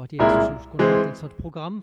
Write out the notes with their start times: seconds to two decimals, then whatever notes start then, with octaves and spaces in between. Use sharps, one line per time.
0.19 C2 A#2 G#3 E4 A#4
0.79 E3 G#3 C4